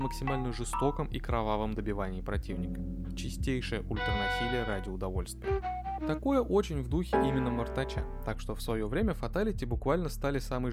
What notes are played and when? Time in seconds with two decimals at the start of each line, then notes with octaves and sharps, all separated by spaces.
0.01 A#5
0.27 F#5 G#5 C#6 B6 E7
0.73 A#5 B5 D6 E6
2.50 F2 F#3
3.96 B4 F#5
5.45 G4
5.63 F#5
5.84 G5
6.00 D#4
7.13 C3 G3 A3 G#5